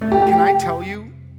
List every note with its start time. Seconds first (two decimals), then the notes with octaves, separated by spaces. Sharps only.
0.01 A3
0.12 G4
0.22 G4